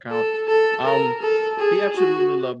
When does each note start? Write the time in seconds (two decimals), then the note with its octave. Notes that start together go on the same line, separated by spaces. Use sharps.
0.11 A4
0.48 A4
0.85 A#4
1.22 A4
1.59 G#4
1.96 F#4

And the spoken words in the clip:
count. Um, he absolutely loved